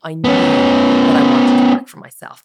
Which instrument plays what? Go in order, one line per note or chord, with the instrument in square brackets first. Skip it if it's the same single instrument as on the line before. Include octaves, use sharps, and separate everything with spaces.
[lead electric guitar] B3 C#4